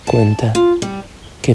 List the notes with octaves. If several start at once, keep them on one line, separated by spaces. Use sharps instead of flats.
A5
F4
G3